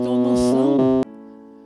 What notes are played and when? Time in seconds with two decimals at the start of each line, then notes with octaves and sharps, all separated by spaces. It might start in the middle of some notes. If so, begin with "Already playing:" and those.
Already playing: B2
0.53 C3
0.65 C#3
0.78 C3